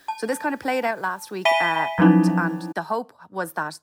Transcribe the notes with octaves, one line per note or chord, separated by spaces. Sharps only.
A5
E5 G#5 B5 B6 D#7 G7
F3 F#3 C#4 D#4 E4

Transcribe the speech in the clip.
So this kind of played out last week, uh, and and the hope was that